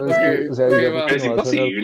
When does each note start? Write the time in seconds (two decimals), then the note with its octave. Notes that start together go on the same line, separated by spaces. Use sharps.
0.10 E5
0.70 C#5